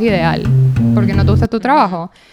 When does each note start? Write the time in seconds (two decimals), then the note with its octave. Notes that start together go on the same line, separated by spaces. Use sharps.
0.08 D#2
0.45 C3
0.76 A#2
1.13 F1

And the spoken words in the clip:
ideal? Porque no te gusta tu trabajo.